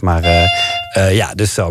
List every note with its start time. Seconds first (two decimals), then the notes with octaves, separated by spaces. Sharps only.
0.23 F5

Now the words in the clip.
Maar eh, eh, ja, dus zo.